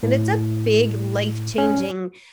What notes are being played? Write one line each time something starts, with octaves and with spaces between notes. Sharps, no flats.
A2
C#4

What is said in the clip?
And it's a big life changing